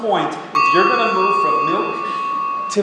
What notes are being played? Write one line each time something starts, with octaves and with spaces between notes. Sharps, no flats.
C#6 D6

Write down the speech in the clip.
point, if you're going to move from milk to